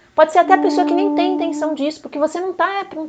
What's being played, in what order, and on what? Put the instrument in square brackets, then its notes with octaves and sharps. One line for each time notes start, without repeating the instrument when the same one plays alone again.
[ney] D4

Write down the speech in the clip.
Pode ser até a pessoa que nem tem intenção disso, porque você não está não